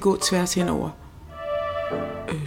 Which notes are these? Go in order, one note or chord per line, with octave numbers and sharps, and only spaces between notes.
D5 C#6
C#5 F5
D5 E5
F2 D3 A3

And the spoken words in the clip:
gå tværs hen over øh,